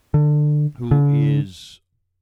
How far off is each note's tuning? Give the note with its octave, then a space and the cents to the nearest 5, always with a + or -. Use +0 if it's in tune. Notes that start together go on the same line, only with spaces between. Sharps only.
D3 +20
D3 -45